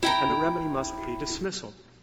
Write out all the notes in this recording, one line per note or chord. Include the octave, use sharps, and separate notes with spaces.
E4 G5 A#5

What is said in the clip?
and the remedy must be dismissal.